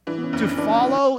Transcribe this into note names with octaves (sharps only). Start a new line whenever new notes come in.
E3 D4
B3
C#4
F#1
D4
E3 D4
E3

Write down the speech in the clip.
to follow